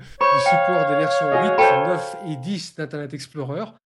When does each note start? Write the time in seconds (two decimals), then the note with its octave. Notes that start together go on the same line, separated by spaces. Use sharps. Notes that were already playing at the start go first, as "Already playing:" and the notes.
0.21 C5 C#5 B5 C#6
0.46 F5 G5
1.01 F5
1.32 F#4 G#4 D#5
1.58 A4 C5 G5 A5 B5